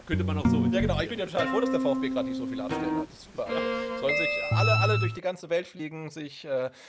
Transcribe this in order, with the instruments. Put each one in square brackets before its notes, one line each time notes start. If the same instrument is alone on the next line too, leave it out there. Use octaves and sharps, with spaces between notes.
[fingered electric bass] F#2
[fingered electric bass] F#2 B2 F#3 [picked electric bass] A#3
[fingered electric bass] F#1
[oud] C4 F5
E2 D#3 D#4
[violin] A#3 C5
[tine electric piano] D5 C7 [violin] D#6 E7
[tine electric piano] A2 [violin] E6